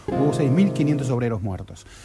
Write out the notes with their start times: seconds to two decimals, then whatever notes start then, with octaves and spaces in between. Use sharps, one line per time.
0.08 G#4
0.12 C3 D#3 G#3 C4 F4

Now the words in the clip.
hubo 6.500 obreros muertos.